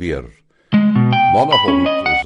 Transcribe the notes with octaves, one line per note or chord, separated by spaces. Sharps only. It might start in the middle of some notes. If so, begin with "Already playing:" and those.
G#3
B2
G5
B5
C#4
D#5
F#5